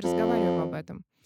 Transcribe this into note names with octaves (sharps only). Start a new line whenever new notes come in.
F2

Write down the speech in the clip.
разговариваем об этом.